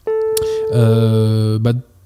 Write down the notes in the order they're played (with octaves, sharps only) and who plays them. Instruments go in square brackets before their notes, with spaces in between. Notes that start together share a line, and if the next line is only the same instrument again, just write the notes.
[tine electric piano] A4